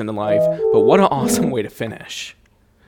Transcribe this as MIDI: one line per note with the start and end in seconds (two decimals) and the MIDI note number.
0.25 0.51 52
0.25 0.51 75
0.60 0.99 67
0.60 0.99 69
1.17 1.47 40
1.17 1.47 56
1.17 1.47 58
1.17 1.47 59